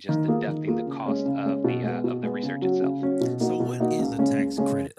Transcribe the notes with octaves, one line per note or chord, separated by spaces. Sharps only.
D#3
A#3 F4 G#4
D#3
A#3 F4 G#4
C#3
G#3 C#4
C#3
G#3 C#4
B2
G#3 B3
B2
G#3 B3
C#3
F#3 C#4
C#3
F#3 C#4
B2
A#3 D#4 F#4
B2
A#3 D#4 F#4
C#2
C#3 G#3 C#4
C#2
C#3 G#3 C#4